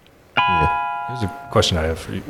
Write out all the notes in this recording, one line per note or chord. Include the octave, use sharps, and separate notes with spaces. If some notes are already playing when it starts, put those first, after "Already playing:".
F5 G#5 B5